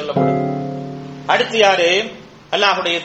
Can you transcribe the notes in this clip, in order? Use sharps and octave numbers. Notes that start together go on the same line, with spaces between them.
D3 F#3 C4 G#4 E5 F5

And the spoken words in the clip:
சொல்லப்படுது. அடுத்து யாரு? அல்லாஹுடைய